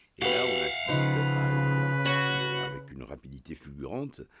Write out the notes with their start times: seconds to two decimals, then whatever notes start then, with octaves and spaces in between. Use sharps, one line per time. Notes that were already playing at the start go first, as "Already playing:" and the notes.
0.22 F#4 G4 B4 F5 F#5
0.88 C#3 F3 D#4 B4
2.06 F#4 C#5